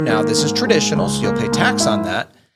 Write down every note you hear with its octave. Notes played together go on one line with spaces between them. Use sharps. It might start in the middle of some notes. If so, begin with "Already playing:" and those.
Already playing: D#3
A#3
G#2
G#3
C#2
A#3
G#2
E4